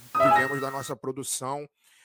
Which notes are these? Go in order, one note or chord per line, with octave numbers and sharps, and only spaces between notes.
D#6
E5
E6
G#5
A#6